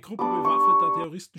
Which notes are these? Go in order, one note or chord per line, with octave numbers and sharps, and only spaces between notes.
G3 B3 D4 D6
C#6